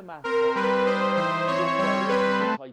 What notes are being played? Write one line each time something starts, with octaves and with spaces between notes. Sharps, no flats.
C4 A#4
G3 B4
D#4 C5
E3 C5
C4 C#5
G3 C#5
C4 B4
A3